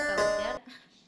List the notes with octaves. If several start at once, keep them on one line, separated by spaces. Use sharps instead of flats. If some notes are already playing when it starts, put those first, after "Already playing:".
Already playing: D4
G#3